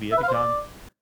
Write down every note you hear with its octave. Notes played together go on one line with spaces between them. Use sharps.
E5
B4
F5
C5
D5